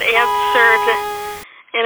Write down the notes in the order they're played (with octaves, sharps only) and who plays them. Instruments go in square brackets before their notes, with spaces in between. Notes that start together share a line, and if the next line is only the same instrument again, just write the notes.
[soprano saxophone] G#4 [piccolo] B5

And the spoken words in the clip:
answered in